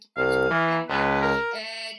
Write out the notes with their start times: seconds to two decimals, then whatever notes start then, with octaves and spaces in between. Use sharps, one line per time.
0.17 C2 F5
0.51 E3
0.89 C#2 B4
1.22 A#4